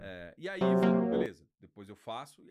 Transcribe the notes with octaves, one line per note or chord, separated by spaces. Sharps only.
C3 F#3
F#3 A#3
C#2